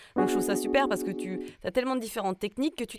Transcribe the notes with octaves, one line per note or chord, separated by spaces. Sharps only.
B3 D4 F#4 G#4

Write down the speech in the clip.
Donc je trouve ça super parce que tu as tellement de différentes techniques que tu